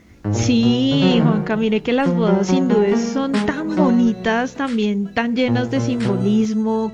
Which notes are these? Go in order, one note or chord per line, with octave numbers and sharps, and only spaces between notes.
G#2
A#2
B2
D3
F#3
F3
D#3
F3
F#3
F#3
G#3
A#3
G#3
F#3
A#2
A#2
B2